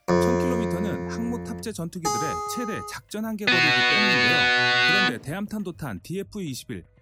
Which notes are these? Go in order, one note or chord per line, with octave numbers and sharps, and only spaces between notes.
F2
G#4
B3 F#4